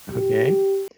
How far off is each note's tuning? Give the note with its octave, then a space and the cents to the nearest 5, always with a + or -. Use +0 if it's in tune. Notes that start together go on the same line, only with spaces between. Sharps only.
G4 -10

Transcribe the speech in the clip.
Okay.